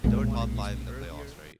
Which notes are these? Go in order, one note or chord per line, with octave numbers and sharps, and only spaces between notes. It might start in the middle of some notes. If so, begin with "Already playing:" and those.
B1 A#2 G3 G#3